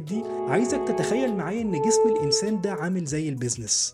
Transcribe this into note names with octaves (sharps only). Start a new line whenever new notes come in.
B2 A3 F#4 G#4
A4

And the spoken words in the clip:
دي عايزك تتخيل معايا إن جسم الإنسان ده عامل زي ال business.